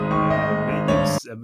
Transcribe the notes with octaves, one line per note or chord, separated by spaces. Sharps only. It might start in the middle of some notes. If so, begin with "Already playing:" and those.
Already playing: G#1 G#3 D#6
D#3 C#6
G#1 D#5
G#3
G#1
G2 C#5